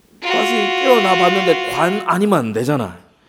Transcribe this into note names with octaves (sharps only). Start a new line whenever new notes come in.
F4 F#4